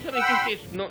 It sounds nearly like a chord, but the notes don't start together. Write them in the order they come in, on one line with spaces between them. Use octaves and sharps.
E6 F#5 G5 B5 C6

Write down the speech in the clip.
saben que es que no,